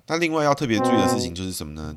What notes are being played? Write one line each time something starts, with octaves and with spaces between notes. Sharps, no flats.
B2 C4